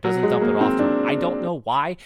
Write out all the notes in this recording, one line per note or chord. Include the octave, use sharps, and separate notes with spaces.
F#3
G#3
A#3
C4
D4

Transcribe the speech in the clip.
Doesn't dump it off to him. I don't know why.